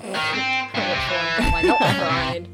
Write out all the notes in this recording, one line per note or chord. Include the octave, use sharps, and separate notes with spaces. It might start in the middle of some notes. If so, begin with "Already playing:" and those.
D#3
C4
G2
C3
E3
A5
A5
C#4
C3